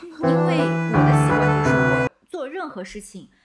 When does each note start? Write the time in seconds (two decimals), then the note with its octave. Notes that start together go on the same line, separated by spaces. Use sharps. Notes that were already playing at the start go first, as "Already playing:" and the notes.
0.23 E3 C4
0.35 D4
0.47 C4
0.58 E3 B4
0.94 D2 G4
1.11 A4
1.29 D2 B4
1.40 B4
1.47 A4
1.65 C3 B4